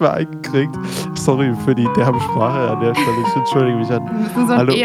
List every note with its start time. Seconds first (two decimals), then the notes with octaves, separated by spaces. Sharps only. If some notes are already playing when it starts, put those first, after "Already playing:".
0.18 D#3
0.46 C3
0.74 F#3
1.01 D#3
1.30 G#2
1.57 G#3
1.85 C#3 B4
2.12 F#2 A#4
2.21 A4
2.29 A#4
2.40 F3 E4
2.68 D3 F#4
2.96 F2 B4
3.23 G3 A#4
3.51 C#3 F4
3.80 E2
4.07 F#3
4.35 E3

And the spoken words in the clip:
mehr eingekriegt. Sorry für die derbe Sprache an der Stelle. Ich entschuldige mich an Wir müssen so ein Hallo. E